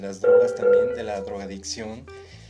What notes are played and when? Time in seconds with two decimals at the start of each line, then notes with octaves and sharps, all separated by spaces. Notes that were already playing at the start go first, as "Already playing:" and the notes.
0.24 B4
0.62 B4